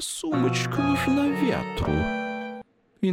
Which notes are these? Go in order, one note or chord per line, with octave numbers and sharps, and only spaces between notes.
B2 F3 F5 C#6 E6
F2 B3 C#5 E5 G#5 D#6
D3 F#3 A4 A#4 A#5
A3 B4 D5 E5 G5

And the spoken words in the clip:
сумочка нужна ветру. И